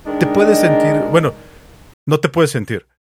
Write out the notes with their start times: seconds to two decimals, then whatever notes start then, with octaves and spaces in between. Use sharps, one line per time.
0.05 D#3 G#3 D4 D#4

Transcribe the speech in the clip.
te puedes sentir, bueno, no te puedes sentir.